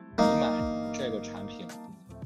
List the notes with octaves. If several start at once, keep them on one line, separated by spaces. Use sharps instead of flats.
A#3 D#4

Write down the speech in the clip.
你买这个产品，